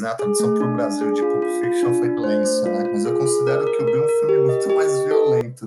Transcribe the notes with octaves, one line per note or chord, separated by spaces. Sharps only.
G#4
A3
D4
D4
G#4
F4
F4
F4
D4
D4
C5
A3
F4
F4
G#4
G#4
A#4
A#4
A#4
A#4
G4
D#5
G4
D#5
A4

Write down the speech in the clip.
né? A tradução pro Brasil de Pulp Fiction foi violência, né? Mas eu considero que o Bill é um filme muito mais violento